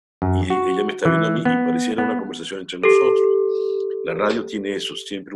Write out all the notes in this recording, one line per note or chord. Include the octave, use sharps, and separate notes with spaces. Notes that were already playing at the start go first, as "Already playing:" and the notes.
F#2
F#4
E3
B3
B3
G4 A4